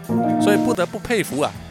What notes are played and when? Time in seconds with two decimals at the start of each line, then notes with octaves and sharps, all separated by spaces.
0.09 A#2 F3 A#3 A#4
0.17 F5
0.24 D#4 D#5
0.39 D#4 D#5